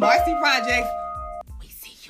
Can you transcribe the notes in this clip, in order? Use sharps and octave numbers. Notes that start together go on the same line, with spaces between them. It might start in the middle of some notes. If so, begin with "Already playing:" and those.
D#5 F5